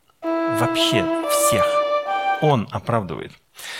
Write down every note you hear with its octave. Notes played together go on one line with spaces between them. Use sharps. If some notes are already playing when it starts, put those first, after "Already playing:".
E4
D5
G5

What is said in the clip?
Вообще всех. Он оправдывает.